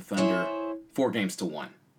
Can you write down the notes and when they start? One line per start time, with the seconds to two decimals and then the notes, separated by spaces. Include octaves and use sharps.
0.17 E4 G#4 C5 C#5 E5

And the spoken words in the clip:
Thunder four games to one.